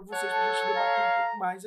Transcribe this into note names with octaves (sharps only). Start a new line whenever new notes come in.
A4 C#5 F#5
F5 A#5